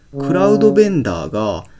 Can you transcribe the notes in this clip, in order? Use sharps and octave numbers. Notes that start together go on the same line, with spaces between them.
C#3